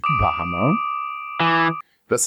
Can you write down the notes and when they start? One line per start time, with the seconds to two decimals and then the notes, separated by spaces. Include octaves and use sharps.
0.04 D6 D#6 D7
1.40 E3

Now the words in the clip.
Überhammer, was